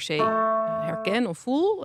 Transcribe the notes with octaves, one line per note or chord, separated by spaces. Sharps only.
A3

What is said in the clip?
se eh, herken of voel.